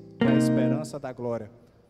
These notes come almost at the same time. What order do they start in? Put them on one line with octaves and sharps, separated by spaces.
A#3 C3 D#4